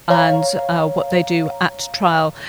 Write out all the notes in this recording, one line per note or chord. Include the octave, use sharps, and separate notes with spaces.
C#5 F5 A#5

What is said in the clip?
and uh, what they do at trial.